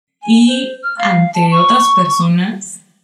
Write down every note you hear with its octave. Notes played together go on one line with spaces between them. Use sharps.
G#5
C5
F6
F5
A5
C#6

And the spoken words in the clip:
y ante otras personas